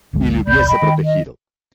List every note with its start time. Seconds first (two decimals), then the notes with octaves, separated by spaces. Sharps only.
0.13 G#1 D2 G#3
0.47 E1 C2 D5 B5 G6
0.68 D#5 G5 B5
0.82 D#3
1.05 D#5